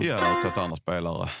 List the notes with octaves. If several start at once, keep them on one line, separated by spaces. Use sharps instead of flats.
C4 F4 F#4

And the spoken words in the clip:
Ja, och tagit andra spelare.